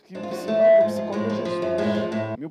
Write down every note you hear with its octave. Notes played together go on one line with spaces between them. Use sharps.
G#2 D4
F4
F3 F#4
D4
A2 A3
F3
G#2
F3
A2 G#3
F3
F3
F#2
A2 G#3
F3
A2